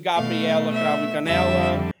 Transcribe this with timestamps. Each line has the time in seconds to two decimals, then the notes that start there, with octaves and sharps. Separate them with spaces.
0.17 B2 A3 F5
0.71 E5
1.27 F2 D3 G3 E5